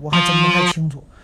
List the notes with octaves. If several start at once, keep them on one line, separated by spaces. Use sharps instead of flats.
F3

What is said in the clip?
我还真不太清楚。